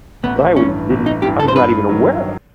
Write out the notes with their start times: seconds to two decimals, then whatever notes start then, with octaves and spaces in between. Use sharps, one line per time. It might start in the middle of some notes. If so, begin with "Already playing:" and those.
0.23 A1 B3
0.56 G2 E3 C#4
0.90 A1
1.06 D#4
1.22 G2 E3 G4
1.40 A4
1.48 C5
1.55 G2 B4
1.89 D#3 F#3